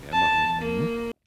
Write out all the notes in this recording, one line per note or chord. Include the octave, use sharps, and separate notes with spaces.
A5
A#3